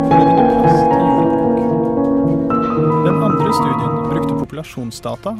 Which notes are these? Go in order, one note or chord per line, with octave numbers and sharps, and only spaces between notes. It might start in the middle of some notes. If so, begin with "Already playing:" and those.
Already playing: E3 A#3 C#4 G5
E3 G#5
A#3 G5
E3 G#5
C#4 A#5
E3
A#3
E3
C#4
E3
A#3 E6
D#6
D#3
B5
C#4
D#6
D#3 E6
A#5
B5
A#3 C#6
D#6
D#3
C#4